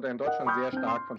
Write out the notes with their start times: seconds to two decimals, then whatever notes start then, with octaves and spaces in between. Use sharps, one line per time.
0.25 A#4 D#5 F#5
0.46 G5 B5 C#6 D#6 F6 G6
0.73 C4 G6
0.87 C6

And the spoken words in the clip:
der in Deutschland sehr stark von